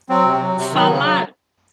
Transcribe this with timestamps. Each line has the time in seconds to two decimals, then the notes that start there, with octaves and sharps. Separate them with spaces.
0.09 F#3 C4
0.25 C3
0.41 F#3
0.57 C3
0.72 D#3 F#3
0.89 C#3
1.04 F#3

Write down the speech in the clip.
Falar